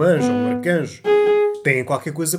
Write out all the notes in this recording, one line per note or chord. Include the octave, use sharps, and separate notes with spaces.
B3
G#4